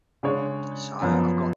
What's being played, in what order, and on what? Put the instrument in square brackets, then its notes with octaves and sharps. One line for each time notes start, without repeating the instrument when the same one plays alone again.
[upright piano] C#3 G#3 D4 G#4 C#5
F#2 F3 B3